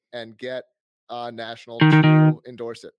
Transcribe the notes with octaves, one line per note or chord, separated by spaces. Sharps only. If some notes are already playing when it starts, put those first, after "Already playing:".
D#3
D#3
D#3